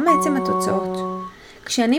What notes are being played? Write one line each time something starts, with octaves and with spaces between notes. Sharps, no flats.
F#3 C#6